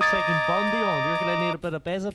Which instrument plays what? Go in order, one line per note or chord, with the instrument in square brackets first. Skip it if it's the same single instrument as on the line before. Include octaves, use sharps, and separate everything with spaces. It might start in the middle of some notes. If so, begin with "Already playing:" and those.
[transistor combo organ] D#5 A#5 D6 [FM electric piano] D#6 G#6 A6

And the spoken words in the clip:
taking Bondi on? Do you reckon they need a bit of Bazza